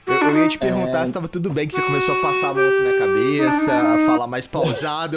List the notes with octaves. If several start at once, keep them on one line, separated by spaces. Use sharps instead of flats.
F#4
D4
F#4
D#4
F#4
G4
D#4
D4
D#4
D4
D#4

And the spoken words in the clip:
Eu, eu ia te perguntar é... se tava tudo bem, que você começou a passar a mão assim na cabeça, a falar mais pausado.